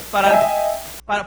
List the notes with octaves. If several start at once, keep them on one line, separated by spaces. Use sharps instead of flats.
D#5 E5 G5 G#5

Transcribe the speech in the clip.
para, para